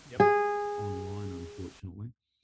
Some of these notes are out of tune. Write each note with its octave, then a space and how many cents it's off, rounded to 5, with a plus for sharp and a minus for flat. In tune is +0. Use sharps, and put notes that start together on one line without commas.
G#4 -15